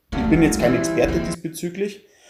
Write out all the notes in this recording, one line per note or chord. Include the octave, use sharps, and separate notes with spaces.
G2 D3 F#3 A#3
A3
G#3
A3
E3 G3 C4 E4
A3
E3 G#3 A#3 C4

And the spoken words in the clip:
Ich bin jetzt kein Experte diesbezüglich,